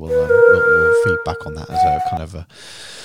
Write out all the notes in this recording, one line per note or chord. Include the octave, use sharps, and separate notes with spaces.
B4
A#4
F#5
F#5